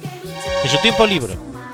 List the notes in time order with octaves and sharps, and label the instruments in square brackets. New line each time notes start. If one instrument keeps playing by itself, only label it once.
[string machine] C#5 G5 A#5